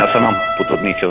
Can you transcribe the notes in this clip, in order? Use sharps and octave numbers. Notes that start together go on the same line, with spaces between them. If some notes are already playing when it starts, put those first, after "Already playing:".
Already playing: E5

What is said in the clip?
asta n-am putut nici eu